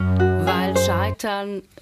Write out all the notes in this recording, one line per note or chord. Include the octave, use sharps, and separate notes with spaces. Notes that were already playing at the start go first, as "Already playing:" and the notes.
Already playing: F#2 C#4
F#4
G#4
C5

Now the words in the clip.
weil scheitern